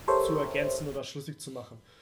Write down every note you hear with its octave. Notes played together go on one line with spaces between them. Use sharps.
G4 A4 A#4 C5 C#5 E5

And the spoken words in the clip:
zu ergänzen oder schlüssig zu machen.